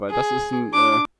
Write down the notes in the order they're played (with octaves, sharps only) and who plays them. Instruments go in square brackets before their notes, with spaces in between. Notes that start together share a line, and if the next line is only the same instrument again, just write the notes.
[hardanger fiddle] G#4
D4 D6